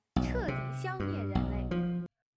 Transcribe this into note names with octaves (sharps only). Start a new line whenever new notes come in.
B1
C3
G2
B1
F3